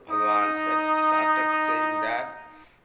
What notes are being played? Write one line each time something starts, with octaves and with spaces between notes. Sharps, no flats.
D#4 D#6